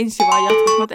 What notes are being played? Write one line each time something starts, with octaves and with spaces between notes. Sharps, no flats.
G#5
C6
A4
C#6